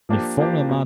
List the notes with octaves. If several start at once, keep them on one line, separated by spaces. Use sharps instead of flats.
F3 A#3 D4 G4
F3 A#3 D4 G4
B2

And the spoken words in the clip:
你疯了吗？